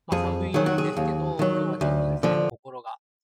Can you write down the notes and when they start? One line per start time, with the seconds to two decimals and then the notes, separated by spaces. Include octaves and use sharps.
0.12 F2 G#4
0.54 D#3 F#3 G#4
0.66 F#4
0.78 G#4
0.97 D#2
1.39 D#3 F#3
1.81 D2
2.23 D3 F3